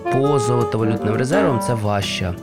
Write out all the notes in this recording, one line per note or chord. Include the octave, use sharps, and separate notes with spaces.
F4
G#4
C2
D#2
F#2
G3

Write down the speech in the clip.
по золотовалютним резервам це важча,